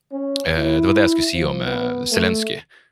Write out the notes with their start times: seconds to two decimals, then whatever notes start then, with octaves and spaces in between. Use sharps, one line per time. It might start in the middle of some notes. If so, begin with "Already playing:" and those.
0.12 C#4
0.56 E4
1.33 F3
1.65 B3
2.11 A3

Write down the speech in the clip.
eh, Det var det jeg skulle si om eh, Zelenskyj.